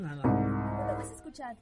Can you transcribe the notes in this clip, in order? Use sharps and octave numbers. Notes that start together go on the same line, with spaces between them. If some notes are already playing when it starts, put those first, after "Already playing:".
C2 G#2